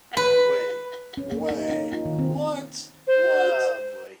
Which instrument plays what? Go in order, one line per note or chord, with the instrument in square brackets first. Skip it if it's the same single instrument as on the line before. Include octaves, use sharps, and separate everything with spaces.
[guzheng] B4
[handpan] C#4
A#3
D#4
C#4
F4
D#3
C4
[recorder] C5